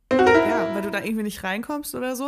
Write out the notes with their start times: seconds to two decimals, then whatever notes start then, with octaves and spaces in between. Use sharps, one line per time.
0.11 C4
0.19 F#4
0.27 A#4
0.34 E4